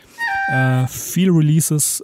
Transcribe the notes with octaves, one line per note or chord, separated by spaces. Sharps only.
A#5
G5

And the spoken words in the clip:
äh, viele Releases.